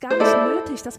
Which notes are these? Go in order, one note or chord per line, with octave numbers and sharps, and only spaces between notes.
C5
E4 A4 D5